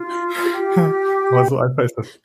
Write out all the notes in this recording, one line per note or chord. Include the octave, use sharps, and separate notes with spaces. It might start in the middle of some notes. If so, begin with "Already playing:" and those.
Already playing: F4
G4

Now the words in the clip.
Aber so einfach ist das.